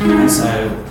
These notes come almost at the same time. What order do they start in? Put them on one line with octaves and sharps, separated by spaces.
G#3 E4 D#4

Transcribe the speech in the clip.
and so